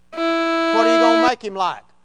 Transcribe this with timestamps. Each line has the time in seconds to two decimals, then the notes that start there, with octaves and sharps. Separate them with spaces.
0.15 E4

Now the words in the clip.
What are you going to make him like?